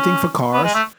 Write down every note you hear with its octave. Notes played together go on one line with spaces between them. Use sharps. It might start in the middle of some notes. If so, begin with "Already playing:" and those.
Already playing: C#4
B3
G#3
A3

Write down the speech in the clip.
thing for cars,